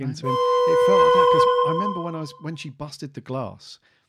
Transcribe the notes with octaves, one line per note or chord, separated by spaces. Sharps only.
B4 C6